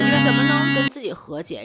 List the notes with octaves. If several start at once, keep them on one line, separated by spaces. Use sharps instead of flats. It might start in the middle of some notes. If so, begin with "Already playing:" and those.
Already playing: C#3 G#3 B3 C#4
C#3